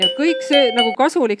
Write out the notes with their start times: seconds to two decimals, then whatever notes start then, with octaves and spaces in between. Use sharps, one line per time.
0.02 C5 F#7
0.28 C5
0.53 F#5 G7
0.78 F#5 F#7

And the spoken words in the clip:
ju, kõik see nagu kasulik